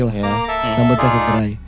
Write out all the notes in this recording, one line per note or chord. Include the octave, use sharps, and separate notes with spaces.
A#3 A#5 D6
A4 E5
D#4 F4 G#4 D5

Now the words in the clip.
lah. Ya. Hmm. Rambutnya kegerai.